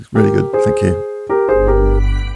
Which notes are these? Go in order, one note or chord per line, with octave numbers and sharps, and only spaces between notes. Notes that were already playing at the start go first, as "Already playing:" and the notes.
G4 A#4
G#4 C5
G4 A#4
G#4 C5
G4 A#4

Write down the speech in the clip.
Really good. Thank you.